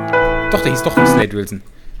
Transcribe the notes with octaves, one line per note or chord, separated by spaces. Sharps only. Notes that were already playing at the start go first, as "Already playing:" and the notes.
Already playing: A2 E3
B4
C3 E3 B3 B4